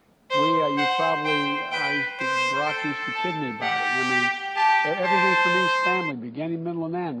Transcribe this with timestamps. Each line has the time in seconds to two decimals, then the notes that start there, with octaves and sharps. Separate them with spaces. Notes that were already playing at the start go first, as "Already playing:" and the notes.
0.30 C5
0.78 C5 F#5
1.24 C5 G5
1.72 B4 G5
2.19 C5
2.66 A4 G5
3.15 A5
3.62 G4 F#5
4.10 G5
4.56 G4 A5
5.03 C5 A5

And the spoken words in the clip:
We, uh, you probably, I used to, Brock used to kid me about it. I mean, everything for me is family, beginning, middle, and end.